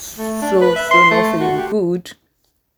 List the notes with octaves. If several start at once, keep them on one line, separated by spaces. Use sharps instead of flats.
A3
D4
B4
E5
C6
A3
F#4
G4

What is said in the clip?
so so not feeling good.